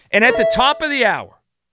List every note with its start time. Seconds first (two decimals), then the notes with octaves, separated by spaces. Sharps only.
0.24 C#5
0.29 A#4
0.34 E5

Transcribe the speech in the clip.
And at the top of the hour,